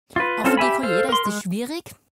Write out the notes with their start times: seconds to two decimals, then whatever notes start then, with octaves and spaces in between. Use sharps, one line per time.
0.16 F4 B4
0.44 C4 C#4 F4 A4
0.57 G4 E5 G#5 B5
0.83 A4 C5 F5
1.09 A#4 C6
1.26 G#3